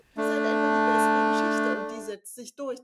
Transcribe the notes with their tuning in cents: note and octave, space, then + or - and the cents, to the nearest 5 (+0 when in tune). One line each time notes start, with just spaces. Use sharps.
A3 +0 D4 +0